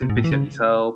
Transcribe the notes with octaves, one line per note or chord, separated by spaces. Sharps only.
C3
G#2
A2
E3
C#3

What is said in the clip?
especializado